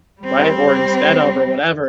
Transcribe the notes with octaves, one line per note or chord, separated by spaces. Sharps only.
G3 C4